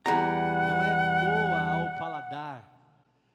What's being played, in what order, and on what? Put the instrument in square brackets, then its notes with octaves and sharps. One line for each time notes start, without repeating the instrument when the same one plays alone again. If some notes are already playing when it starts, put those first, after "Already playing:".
[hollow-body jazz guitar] E2 G3 A#5 [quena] F#5